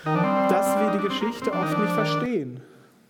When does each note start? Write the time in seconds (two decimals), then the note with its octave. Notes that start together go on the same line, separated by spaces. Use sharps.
0.05 D#3 D#4
0.15 F3 D4
0.23 G3 C4
0.66 C4
0.77 D4
0.88 D#4
0.99 D4
1.10 C4
1.21 A#3
1.42 C4
1.53 F3 D4
1.63 D#3 D#4
1.72 F3 D4
1.96 D#3